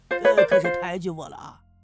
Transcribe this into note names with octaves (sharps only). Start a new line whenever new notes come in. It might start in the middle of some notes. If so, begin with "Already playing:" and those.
F4 C5
B4 C#5
A#4 C5 D5
B4 C#5
F4 C5